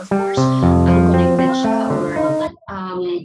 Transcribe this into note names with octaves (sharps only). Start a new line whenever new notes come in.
G3
C3
F2
F3
C4
C4
A3
D3
D#4